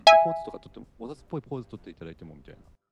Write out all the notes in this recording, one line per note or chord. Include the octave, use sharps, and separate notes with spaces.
E5 G#5